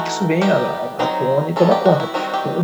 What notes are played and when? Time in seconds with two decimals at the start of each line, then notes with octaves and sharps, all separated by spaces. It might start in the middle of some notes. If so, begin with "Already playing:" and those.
Already playing: E3 A3 D#4 F#4
0.41 G3 B3 D#4 G4
0.99 F#3 C4 D#4
1.56 D#3 F#3 B3 D#4 A4
1.71 G4
1.85 F#4
2.00 E4
2.14 D#3 G3 C4 D#4 F#4
2.34 G4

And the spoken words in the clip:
que isso vem à, à tona e toma conta. O,